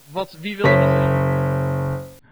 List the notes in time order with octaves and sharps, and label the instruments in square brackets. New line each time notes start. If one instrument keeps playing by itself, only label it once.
[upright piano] F#1 C#5 B6